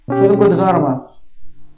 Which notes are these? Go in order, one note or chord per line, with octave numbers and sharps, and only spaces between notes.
B2 C#4 G4